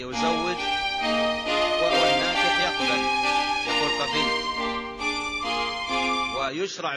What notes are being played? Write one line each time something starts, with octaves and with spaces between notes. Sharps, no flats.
A#3 D4 G#4 G#5
D4 G4 G5
A#3 D#4 G#4 D#5
D4 F4 G#4 D#5
C4 D#4 G4 F5
D4 G4 G5
C4 G4 G#5
D4 G4
A#3 D4 F4 A#5
A#3 D#4 G4 C6
A#3 D4 G4
D4 G#4 D6
A#3 F4 G#4 C6
C4 F4 G#4 D6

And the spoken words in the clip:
يزوج والناكح يقبل يقول قبلت. ويشرع